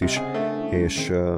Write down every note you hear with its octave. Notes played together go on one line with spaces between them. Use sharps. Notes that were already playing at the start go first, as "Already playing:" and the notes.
C2 C3 D#5
C#3 C4 G#4 C5 F#5
A3 D4 A#4 E5
G3 C#4 E4
D#1 D#3 C4 G#4 G5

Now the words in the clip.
is, és